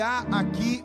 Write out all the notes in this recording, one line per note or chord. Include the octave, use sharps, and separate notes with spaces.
D#2 D#3 F#3 A3 D4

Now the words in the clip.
há aqui